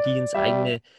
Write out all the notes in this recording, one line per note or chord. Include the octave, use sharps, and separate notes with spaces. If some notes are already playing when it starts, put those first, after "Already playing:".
Already playing: D5
G3 E5